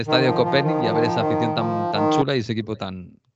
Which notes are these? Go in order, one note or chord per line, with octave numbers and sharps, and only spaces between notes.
D#3
D#3
F3
F3
D#3
F3
D#3
F3
D#3
F3
D#3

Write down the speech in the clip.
estadio de Copernic y a ver esa afición tan, tan chula y ese equipo tan,